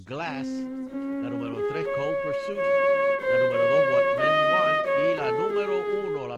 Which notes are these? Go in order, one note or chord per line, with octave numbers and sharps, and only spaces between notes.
C4
C#4
G#4
C#5
C#5
C5
C#5
D#5
C#5
A4
G#4